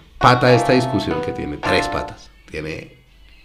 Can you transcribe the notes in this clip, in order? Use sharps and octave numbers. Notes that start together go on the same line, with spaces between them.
F#4
F3 A3 A#3 C#4
B3
F#3 D4 F4 A4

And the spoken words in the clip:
pata de esta discusión, que tiene tres patas, tiene